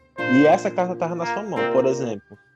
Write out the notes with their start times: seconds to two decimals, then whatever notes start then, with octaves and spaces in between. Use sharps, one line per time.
0.18 A#2 F3 D4 F4 C5
1.22 A#3
1.56 C3 A#3 C4 F4 A#4 D5